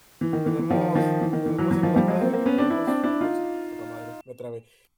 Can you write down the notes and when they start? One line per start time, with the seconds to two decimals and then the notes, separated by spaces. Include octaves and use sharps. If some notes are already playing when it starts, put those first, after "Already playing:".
0.21 E3
0.33 D#3
0.46 E3
0.59 E3
0.70 D#3 F3
0.95 D#3 F3
1.21 E3
1.33 D#3
1.46 E3
1.58 E3 F#3
1.71 E3 F#3
1.83 D#3 F3
1.96 F3 G3
2.08 F#3 G#3
2.21 A#3 C4
2.33 A#3 C4
2.46 B3 C#4
2.58 C4 D4
2.70 D4 E4
2.87 C4 D4
3.03 D4 E4
3.21 D#4 F4